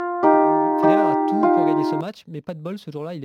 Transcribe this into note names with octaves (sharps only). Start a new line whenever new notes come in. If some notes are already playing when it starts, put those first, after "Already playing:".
Already playing: F4
D#4 G4
D#4 G4
F4